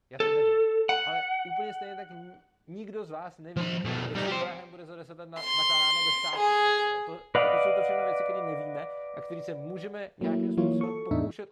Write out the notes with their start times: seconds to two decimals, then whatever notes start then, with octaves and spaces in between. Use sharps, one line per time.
0.20 A4
0.89 F#5
3.57 F3 B5
3.85 B2 A3
4.15 G3 D#4
4.28 G4 C5
5.40 C6
6.36 G#4
7.35 B4 D5 D#5 F5 F#5
10.21 F#3 A3 A#3 E4
10.57 E3 F#3 A#3 E4 F4 C#5
10.81 A4 C#6
11.11 E2 A2 D4 D#4 E5